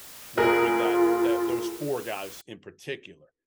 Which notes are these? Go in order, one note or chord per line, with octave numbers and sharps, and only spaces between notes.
F1 F4 G#4 A#4